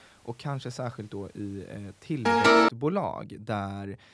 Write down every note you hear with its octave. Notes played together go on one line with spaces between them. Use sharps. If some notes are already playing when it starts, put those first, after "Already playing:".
A#3 A#4 G#5
E4 A4 A#4 D5